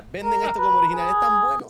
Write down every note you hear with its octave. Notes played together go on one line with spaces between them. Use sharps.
A#4
B4
G#4